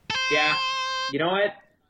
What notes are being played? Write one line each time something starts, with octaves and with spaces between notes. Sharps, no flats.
A4
C5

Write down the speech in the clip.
Yeah. You know what?